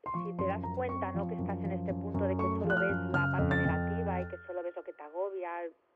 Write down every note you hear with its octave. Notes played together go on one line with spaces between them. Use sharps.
C6
F3 C#6
F#2 C6
F#2 A#5
C4 C#6
F3
F#2
F3
F#2
F#2
A3 C#6
F3
F#6
F6
F#2
C#3 F6
F2
A6
F2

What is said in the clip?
si te das cuenta, ¿no? Que estás en este punto de que solo ves la parte negativa y que solo ves lo que te agobia,